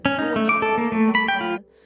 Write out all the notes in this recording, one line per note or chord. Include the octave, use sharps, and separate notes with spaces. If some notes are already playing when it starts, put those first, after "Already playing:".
C#4
D#4
A3
D6
A4
A#3
A3
B5
G5
F4